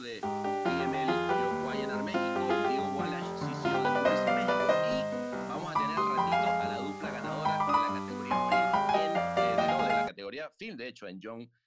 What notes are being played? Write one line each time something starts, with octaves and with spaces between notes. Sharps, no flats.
G#2 G4
D4 G4
F2 F4
G4
D#3
G4
F2 F4 G#4
G3 G4 B4
D#2
G#3
G#2
C4 F4
G2 G4
F4 G#4
G#3
G4
G2
F3
F1
D3
G#2 F4
G4
B3 G4 B4
B4 D5
C2 C5 D#5
B3 D5 F5
C2 B4 D5
D5
D#3 C5 D#5
G#2
B3
C2
D#3
D2 B5 D6
G3 C6 D#6
F2 G5 B5
F5 G#5
G#3
F5 G#5
G2
G3
G#1
D#3
G#2 G5 B5
B5 D6
D4 D#6
B5 D6
G2
B3
B1 G#5 C6
G3 F5 G#5
G#1 G5 B5
G#5
G3 D#5 G5
F2 D5 F5
G3 D5 F5
D#2 D#5 G5
F5 G#5
G#3 F5 G#5
F5 G#5